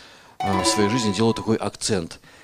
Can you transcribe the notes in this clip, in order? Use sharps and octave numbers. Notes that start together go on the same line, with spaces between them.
F#5
D5
E4
C#5
E4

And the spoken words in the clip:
а, в своей жизни делаю такой акцент.